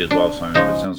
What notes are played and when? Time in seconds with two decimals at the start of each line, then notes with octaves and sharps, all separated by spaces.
0.11 D4
0.54 C#3 F3 G#3 D#4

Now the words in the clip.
as well, Simon, but it sounds